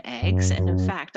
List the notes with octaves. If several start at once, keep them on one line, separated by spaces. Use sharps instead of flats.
F#2
F#2